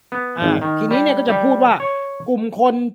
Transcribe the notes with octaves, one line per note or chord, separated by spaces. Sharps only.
B3
G#1
D#3
G3
G3
C#5